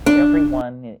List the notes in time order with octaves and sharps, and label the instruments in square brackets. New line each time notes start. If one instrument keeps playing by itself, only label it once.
[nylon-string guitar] D4